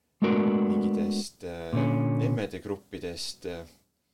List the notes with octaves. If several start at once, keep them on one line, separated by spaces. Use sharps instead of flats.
G#3 A3 B3 D4 F#4 A#4
A#2 D3 C#4